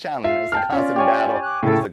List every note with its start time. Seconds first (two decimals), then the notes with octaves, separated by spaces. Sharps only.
0.24 F4 E5 F5
0.52 G5 A5 F6
0.72 C#4 F4 D5
0.96 G4 C#5 G#5
1.41 D6 F#6
1.63 A2 C#3 A4